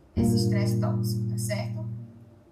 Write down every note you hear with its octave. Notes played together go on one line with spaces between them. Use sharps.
G2 A#2 A#3